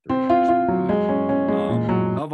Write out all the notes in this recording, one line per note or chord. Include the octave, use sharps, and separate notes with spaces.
C4
F4
F4
F#3
G#3
C#4
C#4
G#3
A#2
F#3